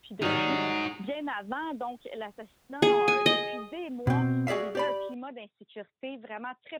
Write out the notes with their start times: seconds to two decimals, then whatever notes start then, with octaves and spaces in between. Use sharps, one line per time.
0.22 D#3 F#3 G3 D#4 G#4
2.82 G#4
3.08 G#5
3.26 D#5
4.07 B2 C4
4.47 F#4 G#4 D5 E5 F5
4.75 G4 D5 B5